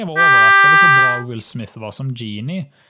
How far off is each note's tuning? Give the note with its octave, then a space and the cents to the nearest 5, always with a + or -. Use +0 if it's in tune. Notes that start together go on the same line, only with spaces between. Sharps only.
G4 +10